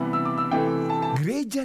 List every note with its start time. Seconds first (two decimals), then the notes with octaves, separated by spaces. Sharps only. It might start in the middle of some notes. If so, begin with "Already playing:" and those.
Already playing: C3 E3 G3 B3 E4
0.13 E6
0.25 D6
0.38 E6
0.51 C3 E3 A3 G5
0.90 A5
1.02 A5